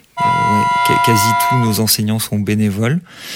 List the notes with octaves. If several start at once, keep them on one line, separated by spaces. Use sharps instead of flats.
F5 B5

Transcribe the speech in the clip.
euh, quasi tous nos enseignants sont bénévoles.